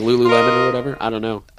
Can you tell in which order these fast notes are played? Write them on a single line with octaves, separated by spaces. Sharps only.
F4 A#4 D#5